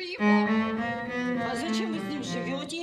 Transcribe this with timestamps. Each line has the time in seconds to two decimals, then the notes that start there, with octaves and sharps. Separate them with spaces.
0.19 G#3
0.48 A3
0.78 A#3
1.08 B3
1.37 A#3
1.66 A3
1.96 G3
2.26 F3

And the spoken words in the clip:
его. А зачем вы с ним живете,